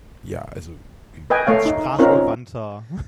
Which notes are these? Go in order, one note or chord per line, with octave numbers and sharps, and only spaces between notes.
B4 D#5 G5 G#5
A3 C#5 F5
D#4
C4 C#4 D#4 F4 A#4